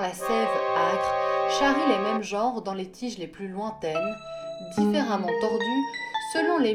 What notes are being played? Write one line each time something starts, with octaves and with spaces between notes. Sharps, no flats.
G4 C5 C#5 D#5
E5
G#3
A#4
A#5
B6
A5
G#4